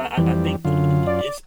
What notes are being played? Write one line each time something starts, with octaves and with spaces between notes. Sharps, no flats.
F2 E3 G3
F#2 D3 F4
D5